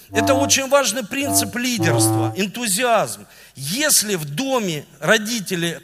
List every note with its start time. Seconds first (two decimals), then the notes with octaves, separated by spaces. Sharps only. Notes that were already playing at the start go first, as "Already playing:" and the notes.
0.12 G2
1.24 G2
1.79 A2
1.89 A#2
1.98 A2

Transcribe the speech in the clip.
это очень важный принцип лидерства, энтузиазм. Если в доме родители